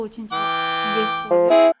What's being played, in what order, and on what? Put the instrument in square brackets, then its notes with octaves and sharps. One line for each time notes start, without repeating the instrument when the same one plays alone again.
[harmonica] E3 G5 D6
[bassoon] F3
[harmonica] C4 G#4 [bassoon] E4